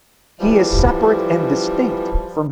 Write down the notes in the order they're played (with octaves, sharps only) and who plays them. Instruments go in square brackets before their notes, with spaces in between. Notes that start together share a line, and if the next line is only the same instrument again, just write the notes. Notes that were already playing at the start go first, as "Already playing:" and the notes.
[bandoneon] E3 F3 G3